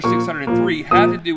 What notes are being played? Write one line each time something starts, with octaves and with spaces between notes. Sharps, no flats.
A#2 F3 A#3 C#6
A#2 F3 A#3
A#2 F3 A#3 D#6